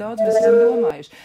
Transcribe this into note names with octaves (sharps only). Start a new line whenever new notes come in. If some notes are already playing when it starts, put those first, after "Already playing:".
E5
A4
E5
A#4